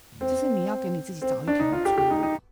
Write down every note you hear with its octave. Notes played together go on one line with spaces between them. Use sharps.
C4
C4
D4
D#4
F4
G4
G4
D#4
D#4